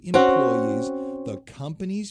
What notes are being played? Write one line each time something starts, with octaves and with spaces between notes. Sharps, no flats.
C4 C#4 F#4